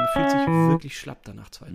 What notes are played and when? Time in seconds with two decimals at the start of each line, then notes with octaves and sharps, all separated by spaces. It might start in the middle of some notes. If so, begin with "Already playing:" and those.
Already playing: E5
0.16 C#4
0.47 E3